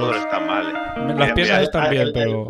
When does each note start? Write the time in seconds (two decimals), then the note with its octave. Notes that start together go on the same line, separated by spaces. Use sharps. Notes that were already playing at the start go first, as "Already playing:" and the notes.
Already playing: D#4 D5
0.12 F5
0.33 D4
0.53 D4
0.75 F5
0.96 A#3
1.18 G#4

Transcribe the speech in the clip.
Todos están mal. eh. Las piernas mira, están Ah, bien, el- pero.